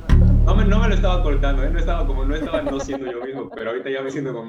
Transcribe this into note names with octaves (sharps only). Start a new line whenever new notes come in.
D1 F#3